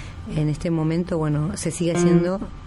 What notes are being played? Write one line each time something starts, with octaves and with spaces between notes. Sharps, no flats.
F3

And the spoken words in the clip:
En este momento, bueno, se sigue haciendo